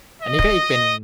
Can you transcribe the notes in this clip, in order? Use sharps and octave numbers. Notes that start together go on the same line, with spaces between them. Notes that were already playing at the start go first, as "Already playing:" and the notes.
D#5